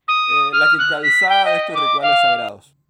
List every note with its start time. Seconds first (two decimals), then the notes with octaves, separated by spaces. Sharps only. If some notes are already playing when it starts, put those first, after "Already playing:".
0.08 D#6
0.53 F6
0.79 F#6
1.03 B6
1.29 G5
1.45 D#5
1.75 D6
2.02 F5